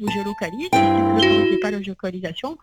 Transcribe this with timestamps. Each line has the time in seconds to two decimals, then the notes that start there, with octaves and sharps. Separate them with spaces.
0.07 A5
0.73 G2 C4 E4 G5
1.19 F#4 G7